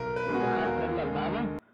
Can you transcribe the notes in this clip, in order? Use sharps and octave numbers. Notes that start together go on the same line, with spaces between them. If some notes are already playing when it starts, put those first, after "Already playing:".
Already playing: B1 A#4
B4
B2 G#3
F#4
G#4
D#2 A#4
D3 G#3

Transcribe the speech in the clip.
sin dejar él la aldaba,